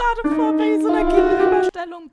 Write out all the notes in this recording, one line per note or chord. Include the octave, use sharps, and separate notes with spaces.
D4
D#4
F4
E4
F4
F#4
F#4
G4
F#4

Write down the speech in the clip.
gerade vor bei so einer Gegenüberstellung.